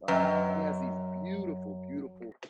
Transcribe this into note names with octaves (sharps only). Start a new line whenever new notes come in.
F#2 B4 D#5 G5